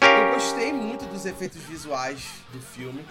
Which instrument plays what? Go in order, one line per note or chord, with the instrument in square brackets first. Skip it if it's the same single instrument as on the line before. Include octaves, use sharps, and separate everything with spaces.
[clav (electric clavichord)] C#4 G4 A#4 C#5 F5